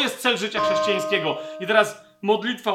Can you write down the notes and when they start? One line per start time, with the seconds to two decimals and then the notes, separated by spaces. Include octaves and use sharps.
0.57 D#4 C6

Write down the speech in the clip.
jest cel życia chrześcijańskiego. I teraz modlitwa